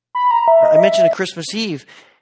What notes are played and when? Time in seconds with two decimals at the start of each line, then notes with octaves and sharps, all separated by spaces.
0.15 B5
0.31 A#5
0.48 E5
0.63 D#5
0.80 E5